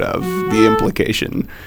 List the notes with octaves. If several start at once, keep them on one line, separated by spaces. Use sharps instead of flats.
F#4
A4